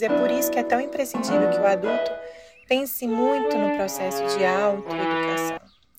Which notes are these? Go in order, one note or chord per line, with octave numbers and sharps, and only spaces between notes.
F#3 B3 D4 E4
A3 C4
F3 F#3 B3 D4
G#4 B4 C5 D#5 E5
A4
D4
C#3
E3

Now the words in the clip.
É por isso que é tão imprescindível que o adulto pense muito no processo de autoeducação